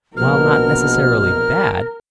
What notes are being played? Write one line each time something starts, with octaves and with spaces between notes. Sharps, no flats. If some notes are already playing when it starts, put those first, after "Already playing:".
A#1 B2 A#4 F6
A#4